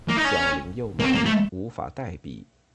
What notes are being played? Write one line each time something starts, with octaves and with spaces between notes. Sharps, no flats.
A#3
D#4
C#4
A#3
C4
A#3
A3